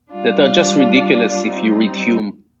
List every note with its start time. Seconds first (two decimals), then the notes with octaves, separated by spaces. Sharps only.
0.11 G3 D4 F4
1.48 G3 C4 D#4